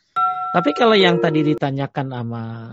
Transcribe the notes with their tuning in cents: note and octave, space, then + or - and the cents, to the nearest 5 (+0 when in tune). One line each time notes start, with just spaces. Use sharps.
F#5 -10 E6 +35
F4 -10 A#4 -15 C#5 +10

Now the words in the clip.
Tapi kalau yang tadi ditanyakan sama